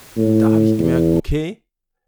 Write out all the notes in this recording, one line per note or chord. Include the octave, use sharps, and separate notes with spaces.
A2
E2